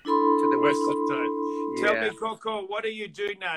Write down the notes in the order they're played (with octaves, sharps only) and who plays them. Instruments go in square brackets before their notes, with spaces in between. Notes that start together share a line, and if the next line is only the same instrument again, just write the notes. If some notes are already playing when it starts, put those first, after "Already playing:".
[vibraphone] D4 E4 A4 B5 C6